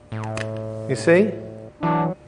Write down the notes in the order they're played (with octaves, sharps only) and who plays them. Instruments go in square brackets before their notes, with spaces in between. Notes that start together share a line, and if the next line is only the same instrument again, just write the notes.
[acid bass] A2
[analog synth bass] E3 [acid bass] F#3 [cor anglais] D4